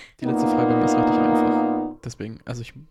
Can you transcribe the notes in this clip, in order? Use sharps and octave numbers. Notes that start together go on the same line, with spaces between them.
A#2 A#3 B3 D#4